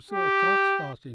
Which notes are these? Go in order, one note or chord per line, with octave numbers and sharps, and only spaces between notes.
G4